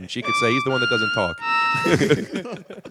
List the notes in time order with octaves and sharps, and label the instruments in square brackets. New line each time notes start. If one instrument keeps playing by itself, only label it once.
[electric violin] D6
F6
A#5 E6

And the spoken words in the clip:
And she could say he's the one that doesn't talk.